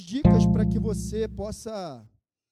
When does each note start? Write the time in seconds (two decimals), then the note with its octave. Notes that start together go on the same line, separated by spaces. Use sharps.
0.24 C2 A#2 F3 G#3